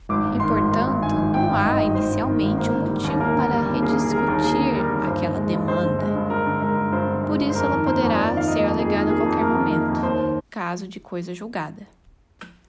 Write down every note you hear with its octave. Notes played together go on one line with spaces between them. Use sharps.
G#1 D6
G2
D#3 C6
G#1
G#1 C6
G2
D#3 G#5
G#1
G#1 G5
G2
D#3 D#5
G#1
G#1 C5
G2
D#3
G#1
A#3 C5
D3
G3
D#2
A#3 A#4
D3
G3
D#2
A#3 G#4
D3
G#4
G3 A#4
D#2
A#3 G#4
D3
G3 A#4
D#2
G2 C5
D3
G#3
G2
G2 C5
D3
G#3
G2
G2 A#4
D3
G#3 A#4
G2
G2 C5
D3
G#3
G2
C5
F2 A#4
D#3
A#3 C5
F2
F2 D5
D#3 F5
A#3 D#5
F2
F2 G#4
D#3
A#3 G#4
F2
F2 A#4
D#3
A#3
F2
D#2 C5
D#3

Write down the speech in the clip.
e, portanto, não há inicialmente um motivo para rediscutir aquela demanda. Por isso, ela poderá ser alegada a qualquer momento, caso de coisa julgada.